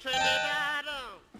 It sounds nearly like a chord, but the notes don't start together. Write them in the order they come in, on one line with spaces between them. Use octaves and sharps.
G5 D#5 A5 B4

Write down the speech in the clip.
Trinidad,